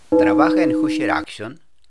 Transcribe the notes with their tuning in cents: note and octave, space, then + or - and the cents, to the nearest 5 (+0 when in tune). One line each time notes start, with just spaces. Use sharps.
D#4 +0 B4 +15